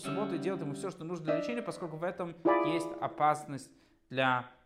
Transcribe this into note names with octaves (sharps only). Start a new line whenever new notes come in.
D2 G3 C#4 C#5 E5
D4 D#5 E5
E4 F4 G#4 D5 G#5 B5